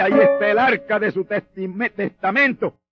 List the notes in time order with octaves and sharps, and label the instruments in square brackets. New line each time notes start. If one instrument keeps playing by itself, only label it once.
[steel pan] C#4 D5